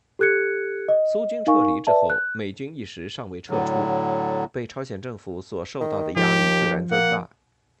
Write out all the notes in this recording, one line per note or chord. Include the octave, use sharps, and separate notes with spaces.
G4 A4 F#6 G#6 C#7
D#5
D#4 A#4 F5 G#5 C#6
B4 D5 E5 A5
F#6
A2 D3 F#3
D#3
D#2 F3 G4
A#3 F#5